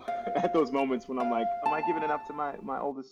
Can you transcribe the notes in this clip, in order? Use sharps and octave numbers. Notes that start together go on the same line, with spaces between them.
F5
F5
A5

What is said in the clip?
at those moments when I'm like, am I giving it up to my my oldest